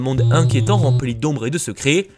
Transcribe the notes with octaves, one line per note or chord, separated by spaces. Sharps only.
A#2
B2
A2
A#2
B2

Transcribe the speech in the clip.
monde inquiétant rempli d'ombre et de secrets.